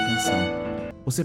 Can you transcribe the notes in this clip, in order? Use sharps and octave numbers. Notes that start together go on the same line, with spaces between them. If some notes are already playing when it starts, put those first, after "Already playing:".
Already playing: A2 F#5
E3 B3 D4
A2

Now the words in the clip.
canção. Você